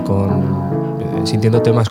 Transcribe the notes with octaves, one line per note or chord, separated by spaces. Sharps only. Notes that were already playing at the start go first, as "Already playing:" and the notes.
Already playing: F#2 E3 B3 D#4
C#2 C#3 F#3
C#3 E3 A3
A2 E3 A3
B2 A3 D#4 A4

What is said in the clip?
con eh, sintiéndote más